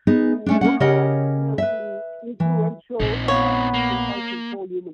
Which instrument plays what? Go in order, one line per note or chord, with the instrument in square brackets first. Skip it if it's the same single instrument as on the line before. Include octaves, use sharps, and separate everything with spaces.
[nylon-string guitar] B3 D#4 G#4
A3 C#4 D4
A#3 C#4 F#5
C#3 G4 A#4 C#5 D#5 F#5
B4 E5
E3
[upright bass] A#1 [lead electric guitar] C4 D#4
[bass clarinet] B3 [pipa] C#5
[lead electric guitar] A#3